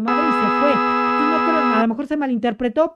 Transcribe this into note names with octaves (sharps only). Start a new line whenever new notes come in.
B3 G#4 E6